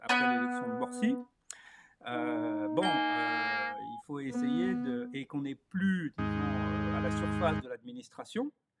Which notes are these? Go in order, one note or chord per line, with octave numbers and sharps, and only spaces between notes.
B3 B5 F#6
D#4
A#3 G#5 G7
B3
D#2 G#2 G#3 D#4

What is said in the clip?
après l'élection de Morsi. Euh, bon, euh, il faut essayer de et qu'on n'est plus, disons, à la surface de l'administration